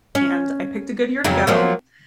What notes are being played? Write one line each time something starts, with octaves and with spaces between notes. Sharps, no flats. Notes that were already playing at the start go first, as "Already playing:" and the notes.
C#4
F2 C#3 F#3
F3 F#3 A#3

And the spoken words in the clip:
and I picked a good year to go.